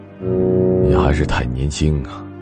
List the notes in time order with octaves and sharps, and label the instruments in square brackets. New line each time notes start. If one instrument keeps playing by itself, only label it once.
[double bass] B1 F3 [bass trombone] F#2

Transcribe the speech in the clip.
你还是太年轻啊！